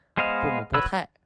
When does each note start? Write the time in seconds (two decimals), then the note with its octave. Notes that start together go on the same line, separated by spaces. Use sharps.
0.17 G#3 B3 C5 D#5 F5
0.74 F#4 B4 C#5 B5 E6